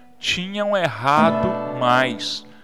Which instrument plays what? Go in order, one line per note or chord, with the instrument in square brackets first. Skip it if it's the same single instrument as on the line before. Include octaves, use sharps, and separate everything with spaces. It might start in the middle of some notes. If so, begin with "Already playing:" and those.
[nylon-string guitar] B2 A3 D4 E5